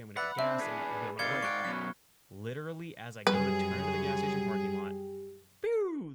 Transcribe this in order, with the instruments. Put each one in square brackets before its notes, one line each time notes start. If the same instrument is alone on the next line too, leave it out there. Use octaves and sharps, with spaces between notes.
[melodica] B4 D5 E5 [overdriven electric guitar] F#5 [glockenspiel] B5
[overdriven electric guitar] C4 [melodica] D4 [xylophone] E5
[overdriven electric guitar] G#4 B4
[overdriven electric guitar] C3 D#3 [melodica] D5 F5 [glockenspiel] G#6 C#7 G7
[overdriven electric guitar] G#2 G5 [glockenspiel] C#6 F#6
[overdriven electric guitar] F#2 B2 [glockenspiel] F6
[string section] F#2 G#4 [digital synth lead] G3 [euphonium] G4 [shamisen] B4